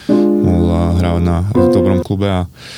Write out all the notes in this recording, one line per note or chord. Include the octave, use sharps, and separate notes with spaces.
G#3 D4 F4
B3 F4 C5